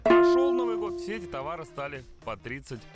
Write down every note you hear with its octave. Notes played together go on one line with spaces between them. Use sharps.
F4 E5